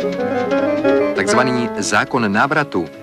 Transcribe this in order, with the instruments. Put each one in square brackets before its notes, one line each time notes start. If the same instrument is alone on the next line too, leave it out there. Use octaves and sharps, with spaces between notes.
[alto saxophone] B3
C#4
B3
C#4
C#4
D4
C#4
D4
G#3
A3